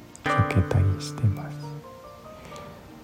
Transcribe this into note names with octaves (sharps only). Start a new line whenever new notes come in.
D3 B3 C4 D5 G5